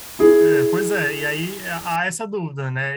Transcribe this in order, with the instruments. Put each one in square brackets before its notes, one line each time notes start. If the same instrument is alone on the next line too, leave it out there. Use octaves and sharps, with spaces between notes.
[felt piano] E4 G#4